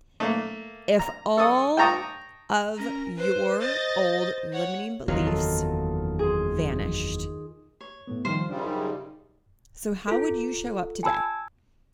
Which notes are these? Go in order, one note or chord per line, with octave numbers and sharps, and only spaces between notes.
A3 A#3
A#5
A4 C#6 D#6
G5 A5 A#5 C#6 D#6
C#4 A#4 A#5
B4 C5
C5 D#5 A6
C#5 F#5
F#1 E2 D#3 F#3 F4
A4
G#4 C6
C#5
A2 A3 B3
D#3 F3 G3 F4 C5
F#2 C#3 G3 D4
D#4 G4 D5
F4 A4
G#5 A5 B5 E6 G#6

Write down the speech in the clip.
if all of your old limiting beliefs vanished? So, how would you show up today